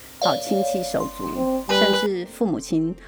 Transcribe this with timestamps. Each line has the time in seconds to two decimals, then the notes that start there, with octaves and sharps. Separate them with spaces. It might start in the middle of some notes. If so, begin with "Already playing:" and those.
0.22 C#5 D5 F5
1.00 C6
1.36 C4
1.69 G3 B4 G#5